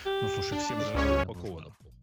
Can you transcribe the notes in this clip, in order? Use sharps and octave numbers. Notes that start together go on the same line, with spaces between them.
G4
D4
D5
C#2 C#4 C#5